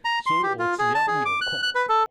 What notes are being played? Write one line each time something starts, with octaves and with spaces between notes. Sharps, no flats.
A#5
C6
G4
F4
G#4
A5
G#4
D6
F#6
F#6
B4
A4